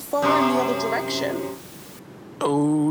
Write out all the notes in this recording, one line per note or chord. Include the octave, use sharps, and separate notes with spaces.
F#2 C3